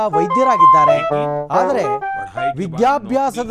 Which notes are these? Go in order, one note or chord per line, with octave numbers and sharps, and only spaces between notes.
G#4
C6
C6
E5
D3
F#3
G2
G#4
G5
F5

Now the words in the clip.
ವೈದ್ಯರಾಗಿದ್ದಾರೆ. ಆದರೆ ವಿದ್ಯಾಭ್ಯಾಸದ